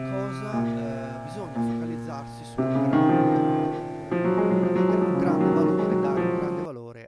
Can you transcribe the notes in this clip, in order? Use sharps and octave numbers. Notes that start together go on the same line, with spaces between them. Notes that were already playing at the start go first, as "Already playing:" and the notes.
Already playing: C3
A#2
A#2
C3
C#3
D#3
F3
F3
F#3
G#3
F#3
F3
F#3
G#3
F3
C#3
D#3
F#3
D#3
F#3
G#3
F#3
G#3
F3